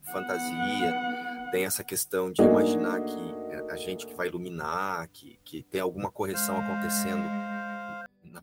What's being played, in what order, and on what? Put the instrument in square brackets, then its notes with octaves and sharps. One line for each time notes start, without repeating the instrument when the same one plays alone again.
[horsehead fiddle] B3 F#5
[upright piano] A3 A#3 D4 D#4 F#4 G#4
[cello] G#3 [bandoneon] C5 F5